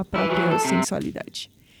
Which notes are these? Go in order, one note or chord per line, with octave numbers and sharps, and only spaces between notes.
E3 E4
E3 F#3
A4
C3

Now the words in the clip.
a própria sensualidade.